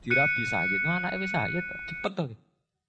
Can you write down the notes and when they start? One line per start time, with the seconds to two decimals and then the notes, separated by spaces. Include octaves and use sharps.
0.11 F#6 C#7 D#7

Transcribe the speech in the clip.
Dirabi sayid anake wis sayid cepet to